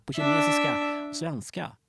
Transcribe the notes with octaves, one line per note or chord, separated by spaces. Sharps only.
D4 E5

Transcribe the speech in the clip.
på kinesiska och svenska.